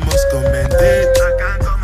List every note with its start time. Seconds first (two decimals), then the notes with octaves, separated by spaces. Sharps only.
0.12 C#5
0.41 C#5
0.71 C5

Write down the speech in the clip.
must commend it. I can't come